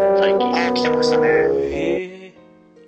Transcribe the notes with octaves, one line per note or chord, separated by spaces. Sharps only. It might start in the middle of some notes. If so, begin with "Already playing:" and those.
Already playing: F#2 G3
B3
D#3
C#2
C#2